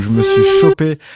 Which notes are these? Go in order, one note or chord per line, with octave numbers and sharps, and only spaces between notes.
G4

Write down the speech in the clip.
je me suis chopé